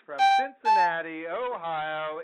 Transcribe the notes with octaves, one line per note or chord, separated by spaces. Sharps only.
G5
A5